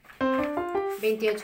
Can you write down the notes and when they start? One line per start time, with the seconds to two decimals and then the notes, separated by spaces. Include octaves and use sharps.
0.21 C4 C5
0.38 D4 D5
0.57 F4 F5
0.75 G4 G5